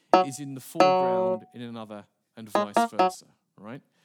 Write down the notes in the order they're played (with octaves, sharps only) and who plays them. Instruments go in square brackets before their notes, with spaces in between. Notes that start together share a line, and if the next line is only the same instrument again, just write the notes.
[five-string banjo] F#3
F#3
G#3
A#3
F#3